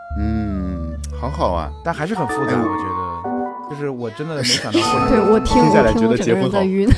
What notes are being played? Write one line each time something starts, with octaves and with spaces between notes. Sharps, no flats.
D2
F#5 A#5 D6
D#4 A4 D6 D#6 A6
A#5 C6 C#6
B3 G4 D5 F#5
B5
A#1 B2 A4 D#6 D#7
A3 E6
D#3 A3 C#5 A5 B5 C#6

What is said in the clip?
嗯，嗯，好好啊，但还是很复杂，哎我我觉得。就是我真的没想到 婚礼对我听听下来我听我整觉得结婚好个人在晕。